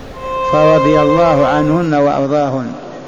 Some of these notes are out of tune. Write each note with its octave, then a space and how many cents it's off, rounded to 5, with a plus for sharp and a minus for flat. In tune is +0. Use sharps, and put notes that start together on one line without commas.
C5 +0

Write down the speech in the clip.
فرضي الله عنهن وأرضاهن.